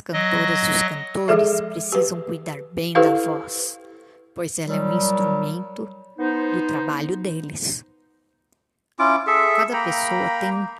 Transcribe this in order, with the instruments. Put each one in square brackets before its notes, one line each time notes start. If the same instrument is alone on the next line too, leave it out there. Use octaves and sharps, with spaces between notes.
[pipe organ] F#3 D#5
[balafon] F3 G#3 G#4 A4 E5
G4 B4
E4 G4 A4 B4 C5 F5
[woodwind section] A#2 F#3 G3
B3 D#4 C5
[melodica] C#4 E4 F4 D6
G#4 A4 E5
A#3 G5 A#5 B5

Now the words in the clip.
cantoras e os cantores precisam cuidar bem da voz, pois ela é um instrumento do trabalho deles. Cada pessoa tem um